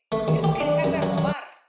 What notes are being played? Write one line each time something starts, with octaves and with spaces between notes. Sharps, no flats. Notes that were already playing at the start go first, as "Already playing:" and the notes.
A3
D#2
G4
D4
F#2
F#3
F#3